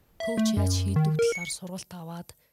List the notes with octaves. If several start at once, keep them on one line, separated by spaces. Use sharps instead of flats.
E5
A3
F#2
D#3
A#4
C#7